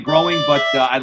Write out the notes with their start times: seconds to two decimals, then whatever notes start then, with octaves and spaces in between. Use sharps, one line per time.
0.08 D5
0.31 D5
0.55 E5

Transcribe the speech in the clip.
growing, but uh, I'd